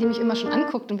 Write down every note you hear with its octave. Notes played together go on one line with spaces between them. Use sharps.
A#3
D4